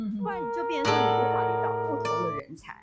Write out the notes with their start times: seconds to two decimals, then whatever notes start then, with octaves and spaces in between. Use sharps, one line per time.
0.22 A#4
0.85 A2 G#4 A4 D5 F#5
2.05 D5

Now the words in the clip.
不然你就变成说你无法领导不同的人才。